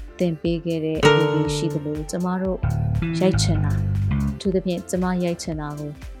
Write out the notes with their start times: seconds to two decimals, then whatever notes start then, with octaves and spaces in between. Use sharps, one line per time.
1.03 D3 A#4
2.63 D1
3.02 E3
3.33 G#1
3.55 G1
4.11 C#2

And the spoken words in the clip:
သင်ပေးခဲ့တဲ့လူတွေရှိသလိုကျမတို့ရိုက်ချင်တာသူသဖြင့်ကျမရိုက်ချင်တာကို